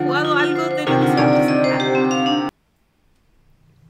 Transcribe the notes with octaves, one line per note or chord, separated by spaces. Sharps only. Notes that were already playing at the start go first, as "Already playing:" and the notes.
Already playing: D3 F3
D4
F4
F4
C5
C5
C3 D#3 F4
D3 F4
C3 D#3 D5
D5
D#5
C5
G4
C4
F5
D4